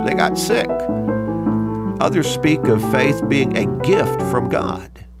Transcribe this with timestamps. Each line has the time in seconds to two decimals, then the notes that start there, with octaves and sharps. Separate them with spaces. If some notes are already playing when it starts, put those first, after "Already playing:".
Already playing: A3 F#5
0.12 F#3
0.31 E3
0.50 B3
0.69 B3 E5
0.89 A2
1.08 A2 C5
1.27 E3
1.46 A2
1.66 A3
1.85 G3
2.05 C3
2.24 B3
2.45 C3
2.63 A2 A4
2.83 A3 G4
2.93 A4
3.02 E3 C5
3.22 A2
3.41 F#3
3.60 C3
3.80 B3 B4
3.92 A4
4.00 C3
4.06 A4
4.19 F#2 G4
4.38 F#2
4.57 F#2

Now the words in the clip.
They got sick. Others speak of faith being a gift from God,